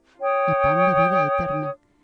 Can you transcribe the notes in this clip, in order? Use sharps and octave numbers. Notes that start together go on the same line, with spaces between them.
C#5 G5 D#6